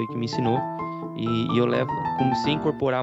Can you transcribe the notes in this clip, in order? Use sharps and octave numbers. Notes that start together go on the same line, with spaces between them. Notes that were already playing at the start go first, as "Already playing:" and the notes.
Already playing: C6
D3
E3 A5
G5
E3 A5
E3 C6
E3
E2 E6
D3 D6
D3 C6
A#5
E2
A5
A#2 G5
A5
C2